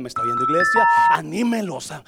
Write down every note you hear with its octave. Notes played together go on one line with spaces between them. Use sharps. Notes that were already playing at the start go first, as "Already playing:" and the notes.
E6
E6
A6
A#5
A#5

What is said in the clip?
¿Me está oyendo iglesia? Anímelos,